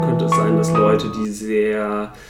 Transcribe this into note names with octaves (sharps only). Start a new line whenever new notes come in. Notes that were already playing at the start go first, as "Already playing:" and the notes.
Already playing: E3 A5
C#6
D#6